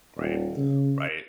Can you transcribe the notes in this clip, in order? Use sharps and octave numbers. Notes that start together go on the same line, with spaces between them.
D#1
C#3